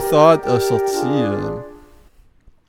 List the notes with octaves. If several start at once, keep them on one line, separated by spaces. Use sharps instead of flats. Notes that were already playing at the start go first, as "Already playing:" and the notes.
Already playing: G4 A#4 D5 G5
G4 A#4 D5 G5
D4 F4 G#4